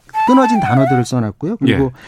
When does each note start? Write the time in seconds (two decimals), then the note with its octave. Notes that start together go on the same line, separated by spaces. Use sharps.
0.15 A5
0.28 B5
0.42 A5
0.56 G5
0.66 F#5
0.77 E5
0.87 F#5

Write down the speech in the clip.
끊어진 단어들을 써놨고요. 그리고 예.